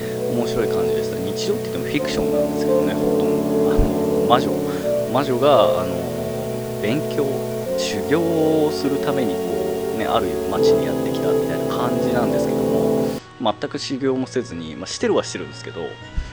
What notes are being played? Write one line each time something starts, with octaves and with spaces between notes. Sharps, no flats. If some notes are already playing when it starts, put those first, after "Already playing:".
Already playing: B2 F#3 A3
B4
A4
F#2 D3 A3 C5
D5
C5
B4
A4
B4
C5
B2 A3 D5
C5
F#2 F#3 A3 C5
B4
A4
F#4
G4
F#4
D2 C3 E3 A3 A4
A4
B4
D5
C5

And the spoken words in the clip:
面白い感じでした。日常って言ってもフィクションなんですけどねほとんど。あの魔女。魔女があの勉強修行をするためにこう、ね、ある町にやってきたみたいな感じなんですけども全く修行もせずに、まあ、してるはしてるんですけど